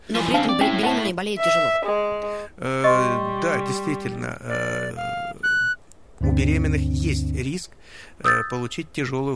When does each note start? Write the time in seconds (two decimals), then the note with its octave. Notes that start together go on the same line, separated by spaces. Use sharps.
0.15 E3 F3
0.34 C#3 C4 D4 F5 A5
0.49 C4 D5
0.61 A2 C#4 E4 G5 C7
0.83 F#5 A5
1.39 E5
1.85 G#3
2.84 G3 D#5 C6 C#6
4.49 D5
4.96 F5
5.43 F#6
6.21 D2 G2 D3 C4 D4
8.24 D#6 E6 G6 A6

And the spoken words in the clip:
Но при этом беременные болеют тяжело. Э, да, действительно, э, у беременных есть риск э, получить тяжелую